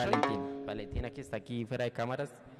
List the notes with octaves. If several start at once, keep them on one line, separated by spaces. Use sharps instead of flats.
D3
C#3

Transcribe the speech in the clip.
hoy? Valentina, Valentina que está aquí fuera de cámaras.